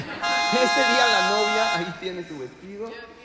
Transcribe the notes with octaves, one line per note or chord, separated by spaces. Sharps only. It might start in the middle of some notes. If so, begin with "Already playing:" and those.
F5 G#5 C6 D#6 F6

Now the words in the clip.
Ese día la novia ahí tiene su vestido,